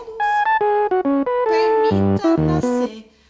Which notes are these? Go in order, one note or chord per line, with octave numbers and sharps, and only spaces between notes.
G#5
A5
G#4
F#4
C#4
B4
A4
G2
E4
D#2
B3